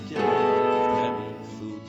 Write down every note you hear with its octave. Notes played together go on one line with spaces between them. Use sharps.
B2 A3 B3 G#4 A4